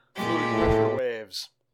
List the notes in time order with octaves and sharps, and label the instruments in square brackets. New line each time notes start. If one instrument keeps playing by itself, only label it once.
[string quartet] A#2 G#3 G4
[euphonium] A2